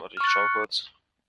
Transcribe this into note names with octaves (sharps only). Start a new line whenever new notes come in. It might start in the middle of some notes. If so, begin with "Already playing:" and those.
C#6 F6 F#6 A6 C#7